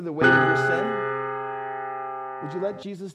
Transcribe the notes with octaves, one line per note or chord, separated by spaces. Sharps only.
C3 G#4 F#6